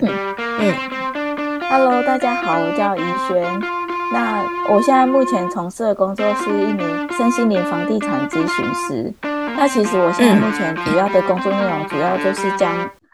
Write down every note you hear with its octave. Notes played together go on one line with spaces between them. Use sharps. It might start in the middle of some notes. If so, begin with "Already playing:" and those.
G3
A#3
D4
C4
C4
D4
D4
F4
D4
F4
F4
D4
C4
F4
F4
F4
C4
F4
D4
D4
F4
D4
D4
F4
D4
F4
F4
D4
A#3
C4
F3
D3
F3
D3
F3
G3
C4
C4
A#3
G3
F3
C3
D3
G3
G3